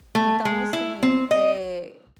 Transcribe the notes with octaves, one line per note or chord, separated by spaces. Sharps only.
A3
G#3
E4
C4
D#5